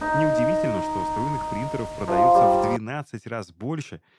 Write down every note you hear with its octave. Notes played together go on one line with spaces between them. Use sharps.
D#4
F3
G3